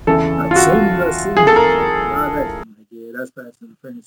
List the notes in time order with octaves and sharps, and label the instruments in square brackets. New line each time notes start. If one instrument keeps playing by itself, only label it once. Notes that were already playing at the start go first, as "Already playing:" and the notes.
[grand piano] E2 C#3 E3 A4
F4
F#4
G#4
A4
A#4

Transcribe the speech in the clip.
like soon as I seen it, like live action, like yeah, that's pass interference.